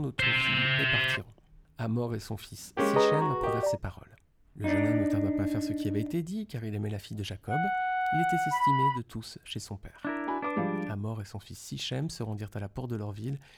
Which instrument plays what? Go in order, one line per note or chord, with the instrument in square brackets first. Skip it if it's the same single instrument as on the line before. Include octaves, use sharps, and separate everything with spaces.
[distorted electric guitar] C5 E5
[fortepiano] G#3 C#4 G4 [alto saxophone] A#3
[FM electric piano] G#4 B4 A#5 [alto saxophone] D#5
[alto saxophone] F#4
[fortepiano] G4 [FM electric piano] A#4 D#5
[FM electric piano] D5 A#5
[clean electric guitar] D4 D#4
[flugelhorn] F#5
[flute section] B5
[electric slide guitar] D4 E4 A#4
[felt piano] F#4 G#5 B5
[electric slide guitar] D4 [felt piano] B4 D6
[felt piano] F3 G3 G#3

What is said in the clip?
notre fille et partirons. Amor et son fils Sichem approuvèrent ces paroles. Le jeune homme ne tarda pas à faire ce qui avait été dit, car il aimait la fille de Jacob. Il était estimé de tous chez son père. Amor et son fils Sichem se rendirent à la porte de leur ville